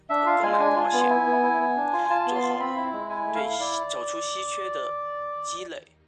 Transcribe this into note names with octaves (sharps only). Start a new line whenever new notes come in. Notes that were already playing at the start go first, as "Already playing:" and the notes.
D4 E5
F4 F5
G#3 G#5
D4 G#5
F4
B3
E4
B3
E4
B3
D4
F4
F4 A5
B3
C6
F4
C4 B5
E4
G#3
E4 G#5
A3
F5
E4
E4 D5